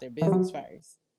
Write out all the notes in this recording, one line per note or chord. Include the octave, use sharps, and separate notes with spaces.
E3
G3
F#3